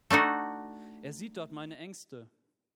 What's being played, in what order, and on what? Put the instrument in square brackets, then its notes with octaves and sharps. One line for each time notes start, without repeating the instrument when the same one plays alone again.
[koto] A3 D4 D#4 F#4